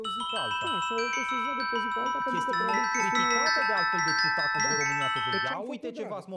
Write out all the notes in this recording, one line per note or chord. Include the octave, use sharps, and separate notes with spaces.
E6 F#7
B5 G7
E7
G6 F#7
B5 E7
E7
E6 F#7
B5 E7
G6 D7
B5 C#7
E6
B5
G6
B5
E6
B5
G6
B5
E6 A6
A5 B6
G6
C#7
A5
E6 B6
A5 B6
G6 A6
A5 A6
E6 A6
A5
B6
G6
A6
A5
E6 A6
A5
B6
G6
C#7
A5
E7
E6 F#7
A5 G7
G6 A6